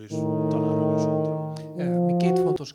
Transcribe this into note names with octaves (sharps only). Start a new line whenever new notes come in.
A2 D#3
F3
F#4